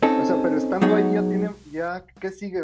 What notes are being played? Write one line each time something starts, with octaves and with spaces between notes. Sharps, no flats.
C4 C#4 D#4 A4
F#3 B3 D#4 G#4 C#5 F#5